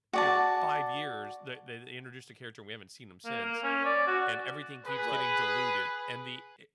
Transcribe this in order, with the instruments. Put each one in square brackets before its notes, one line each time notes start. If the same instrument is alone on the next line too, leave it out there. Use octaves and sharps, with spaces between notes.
[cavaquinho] F#4 D5 A5
[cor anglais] A#3
A#3
C#4
D5
F#4
[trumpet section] G#4 B4